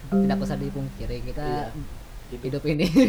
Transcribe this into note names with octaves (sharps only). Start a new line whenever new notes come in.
G3 G4 C5